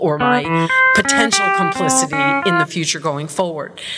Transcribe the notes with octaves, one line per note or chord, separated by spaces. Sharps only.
B3
E3
C5
C#4
G4
C4
C#4
F4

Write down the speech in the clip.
or my potential complicity in the future going forward.